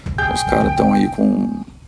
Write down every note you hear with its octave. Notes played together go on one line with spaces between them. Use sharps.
G#4 G5 G6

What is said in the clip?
Os caras estão aí com